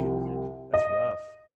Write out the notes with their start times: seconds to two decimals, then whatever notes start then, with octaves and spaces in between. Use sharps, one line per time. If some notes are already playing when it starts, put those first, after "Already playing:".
Already playing: C2 C3 F3
0.74 D#5